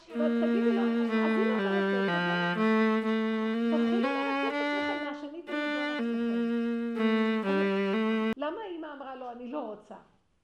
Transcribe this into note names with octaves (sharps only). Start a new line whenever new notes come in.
A#3
A3
G3
F3
A3
A3
A#3
C#4
D4
D4
A#3
A3
G3
A3